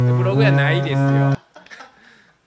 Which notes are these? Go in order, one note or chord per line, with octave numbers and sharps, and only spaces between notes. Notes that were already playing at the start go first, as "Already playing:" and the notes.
Already playing: B2
C#3
C#3